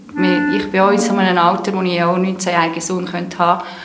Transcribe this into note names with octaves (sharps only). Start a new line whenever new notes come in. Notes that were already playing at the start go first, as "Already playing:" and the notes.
D4
A#3